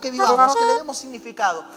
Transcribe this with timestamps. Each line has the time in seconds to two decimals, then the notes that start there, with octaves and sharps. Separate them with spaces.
0.19 G4
0.28 B3
0.37 C4
0.46 C#4
0.55 A#4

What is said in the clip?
que vivamos, que le demos significado.